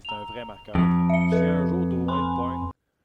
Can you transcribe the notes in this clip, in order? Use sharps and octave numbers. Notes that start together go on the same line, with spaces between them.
A#5 F7
F2 D7
E5 C#7
A4 B4
G#5 B5 C6